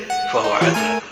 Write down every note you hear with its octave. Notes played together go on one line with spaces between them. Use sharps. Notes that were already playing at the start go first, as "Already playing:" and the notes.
F#5
D#4
E3 F4 G4 C#5
A3 A#4 G#5 D#7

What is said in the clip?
فهو عدل